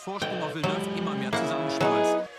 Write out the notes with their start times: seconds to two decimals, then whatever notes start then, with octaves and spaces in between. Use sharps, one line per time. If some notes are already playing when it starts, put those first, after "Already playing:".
0.22 A4 B4 D#5 G5
0.63 F#3 G#3 G4 D#5
1.33 C#3 A#3 E4 E5 F#5
1.80 F#3 B3 D#4 G#4 B4